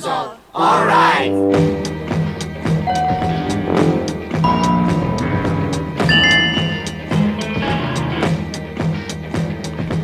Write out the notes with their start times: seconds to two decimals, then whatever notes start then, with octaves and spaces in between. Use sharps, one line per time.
0.58 E3
1.15 G2
2.87 C#5 F#5
3.26 A1 E2 G2
3.66 F1
4.44 A#1 A2 B5
5.01 E1
5.20 G2 C#3
6.09 A1 D#2 A6 F7 F#7
6.24 C7
7.11 G#3 C5
7.38 A3
7.62 A#3 D4 E4 F#4 C#5 G#5
7.80 C3 A3 F4
8.12 D3 E4 F#5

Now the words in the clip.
All right.